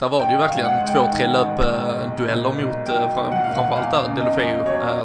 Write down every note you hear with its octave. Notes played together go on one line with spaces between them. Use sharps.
A1 G5
F5
G#2
F#5
G#3
G5
D#3
A1
G#2
B1
A#2
B1
F#3 G5
B1
F#5
A#2 F5
F#5
E2 F5
C#3
D#5
E2
F#3 C#5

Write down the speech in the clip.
där var det ju verkligen två, tre löpdueller mot eh, fram, framförallt där Delofeu eh,